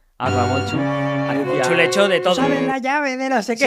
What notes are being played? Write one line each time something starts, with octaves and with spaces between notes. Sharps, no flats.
G2 B3 F#4 F6
C#3 C#4 D5
F#4 C5
E3 B3 C4 G#4 C#5 D5